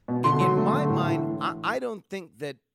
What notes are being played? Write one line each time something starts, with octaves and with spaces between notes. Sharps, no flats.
B2
D3 C6
F#3
A3
D3
A2
E3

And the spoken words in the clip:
In my mind, I, I don't think that